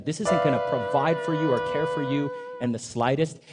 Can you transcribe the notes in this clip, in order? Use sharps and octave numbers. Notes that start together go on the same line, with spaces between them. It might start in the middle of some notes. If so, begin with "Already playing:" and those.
B4 D5 E5 F5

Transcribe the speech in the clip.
This isn't going to provide for you or care for you in the slightest.